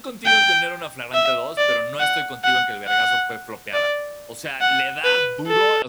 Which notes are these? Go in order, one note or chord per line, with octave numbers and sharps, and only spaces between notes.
G5
E5
D5
F#5
F#5
F#5
D5
F#5
B4
A4